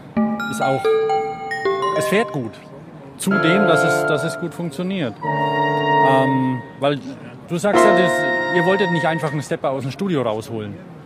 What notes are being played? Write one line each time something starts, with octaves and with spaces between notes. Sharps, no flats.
A3
F6
G5
A4
G5
A#6
G4
C6
D#5
D3 F3 E4 F6
D3 A3 C#4 A#4 A#5
A#3 D#4 F4 C5 E5 A#5 C6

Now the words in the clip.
ist auch, es fährt gut. Zudem, dass es, dass es gut funktioniert. Ähm, weil Du sagst ja, das, ihr wolltet nicht einfach einen Stepper aus dem Studio rausholen,